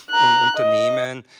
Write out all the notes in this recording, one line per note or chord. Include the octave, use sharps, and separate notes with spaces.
A#5 F#6
D#5